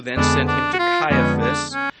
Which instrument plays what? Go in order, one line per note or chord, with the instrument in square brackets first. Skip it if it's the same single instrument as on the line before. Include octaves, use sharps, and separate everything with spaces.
[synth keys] F2 D3 G#3 B3 [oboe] D4
[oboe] D4
F#4
F4
[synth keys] F2 D3 G#3 B3 [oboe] C#4
[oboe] D4
C#4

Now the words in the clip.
then sent him to Caiaphas